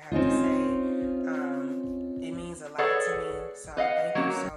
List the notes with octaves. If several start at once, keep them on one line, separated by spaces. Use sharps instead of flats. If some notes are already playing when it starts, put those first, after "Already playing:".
C4 C#4 D#4 F4
G#4 A4 B4 C#5 D5 F#5
B4 D#5 F5 F#5
F#3 A#3 C#4 F#4